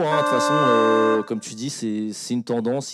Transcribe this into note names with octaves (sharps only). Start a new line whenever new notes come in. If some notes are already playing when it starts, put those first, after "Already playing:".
D4 C5